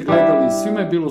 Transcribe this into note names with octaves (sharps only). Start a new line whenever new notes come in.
G3 D4 E4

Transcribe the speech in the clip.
gledali, svima je bilo